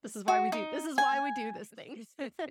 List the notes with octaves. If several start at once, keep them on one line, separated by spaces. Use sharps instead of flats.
F#4
D#4
G#5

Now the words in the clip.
This is why we do. This is why we do this thing.